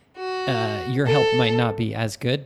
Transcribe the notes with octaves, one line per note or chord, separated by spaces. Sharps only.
F#4
A4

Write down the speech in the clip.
uh, your help might not be as good.